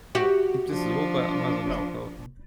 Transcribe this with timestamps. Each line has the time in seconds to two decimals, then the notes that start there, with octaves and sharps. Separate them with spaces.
0.15 F#4 G4
0.70 F3 D4